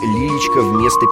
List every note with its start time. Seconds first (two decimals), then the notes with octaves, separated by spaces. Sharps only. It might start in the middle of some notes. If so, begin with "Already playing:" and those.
Already playing: D4 B5
0.14 A#4
0.30 C#6
0.44 F4
0.75 A#4 D6
0.84 C#6
0.93 C6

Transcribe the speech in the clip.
«Лилечка вместо